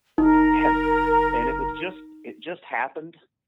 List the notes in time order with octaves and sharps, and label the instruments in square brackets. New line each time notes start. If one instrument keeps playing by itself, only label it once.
[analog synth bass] F#1 [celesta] D#4 [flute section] A#4